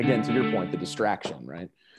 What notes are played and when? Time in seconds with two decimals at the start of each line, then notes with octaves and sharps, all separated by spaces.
0.03 D3 A3
0.30 A3
0.43 A3